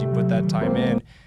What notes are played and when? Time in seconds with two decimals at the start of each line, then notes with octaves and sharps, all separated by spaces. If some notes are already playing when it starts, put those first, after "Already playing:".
Already playing: C3 G3 A3
0.13 F#3
0.37 D#3
0.61 G#3 A#3 C4